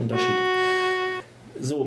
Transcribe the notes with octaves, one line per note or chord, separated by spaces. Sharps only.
F#4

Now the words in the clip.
Unterschied. So,